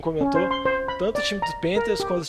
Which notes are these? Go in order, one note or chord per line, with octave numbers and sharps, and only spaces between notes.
C#4
C5
C6
C5
B5
D5
A#5
A#4
G4